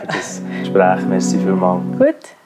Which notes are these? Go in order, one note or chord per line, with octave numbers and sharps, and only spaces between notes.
C#3 F#3 B3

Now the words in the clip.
für das Gespräch. Merci vielmals. Gut,